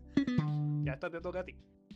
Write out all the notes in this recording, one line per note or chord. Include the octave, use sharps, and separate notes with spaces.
C#4
B3
D3